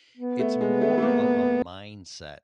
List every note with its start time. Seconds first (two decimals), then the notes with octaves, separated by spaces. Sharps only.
0.18 B3
0.39 A3
0.61 G#3
0.81 A3
0.98 A3
1.02 A#3